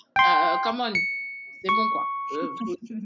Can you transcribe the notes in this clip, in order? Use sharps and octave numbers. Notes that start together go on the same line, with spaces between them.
G5 C6
C#7
C#6